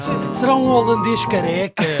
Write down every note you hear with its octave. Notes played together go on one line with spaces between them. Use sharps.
C3 D#3 G3 A#3 C#6
G5
G#5
A#2 G#3 C6
A#5
C#6
D#6
C#6
A#5
C3 G3 A#3 G5
G5
G#5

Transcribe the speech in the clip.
Se- Será um holandês careca?